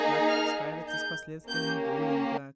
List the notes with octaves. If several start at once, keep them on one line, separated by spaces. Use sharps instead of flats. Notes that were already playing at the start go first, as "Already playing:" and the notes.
Already playing: A#3 D#4 G#4
F6
G6
A#3 C#4 G4 G6